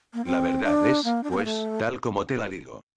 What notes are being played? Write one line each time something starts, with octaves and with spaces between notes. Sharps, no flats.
A#3
C4
D4
A#3
D4
C4
A#3
A3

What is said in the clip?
La verdad es, pues, tal como te la digo.